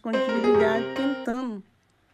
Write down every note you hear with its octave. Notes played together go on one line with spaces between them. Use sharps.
C4 C5
A#4
G3
G#4
C3
A#4
C4
C4